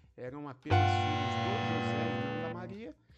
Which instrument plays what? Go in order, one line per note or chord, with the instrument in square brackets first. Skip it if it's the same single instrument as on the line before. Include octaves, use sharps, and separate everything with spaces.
[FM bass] G2 [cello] A#2 [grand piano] F4 F#5 [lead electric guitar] B4 G5